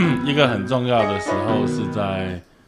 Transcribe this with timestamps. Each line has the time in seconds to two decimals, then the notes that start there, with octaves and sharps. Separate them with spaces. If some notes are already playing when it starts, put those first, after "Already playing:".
0.03 F2 B3 G#6
0.43 B2 G6
0.98 G#4 D#5 D#6 C#7
1.26 D4 D#4 F4 B4 C#5 D#5
1.48 B2 D#3 F#3 B3